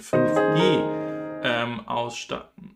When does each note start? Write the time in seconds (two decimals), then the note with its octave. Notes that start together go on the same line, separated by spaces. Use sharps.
0.13 D#3 C5 D#5
0.31 D#3
0.36 G#4 C5
0.48 D#3
0.60 A#4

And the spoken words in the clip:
5G ähm, ausstatten.